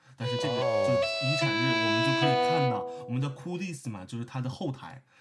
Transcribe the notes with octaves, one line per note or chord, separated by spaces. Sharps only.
B4
C#5
E5
E4
B3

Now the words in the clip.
但是这个就遗产日，我们就可以看到，我们的 coulisses 嘛，就是它的后台，